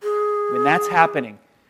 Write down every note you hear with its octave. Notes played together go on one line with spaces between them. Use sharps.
G#4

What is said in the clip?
When that's happening,